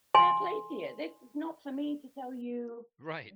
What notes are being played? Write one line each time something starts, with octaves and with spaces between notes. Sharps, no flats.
G#5 C6